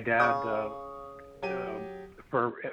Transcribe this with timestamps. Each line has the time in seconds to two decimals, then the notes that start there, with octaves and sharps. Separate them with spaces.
0.20 C#3 F5 C#6 D#6
1.42 F#3 G4 D#7